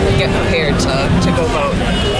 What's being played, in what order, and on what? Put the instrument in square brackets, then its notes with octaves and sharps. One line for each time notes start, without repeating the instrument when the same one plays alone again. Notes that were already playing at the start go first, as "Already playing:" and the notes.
Already playing: [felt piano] F2 [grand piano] G4
[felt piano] F3
F2
F2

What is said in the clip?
get prepared to, to go vote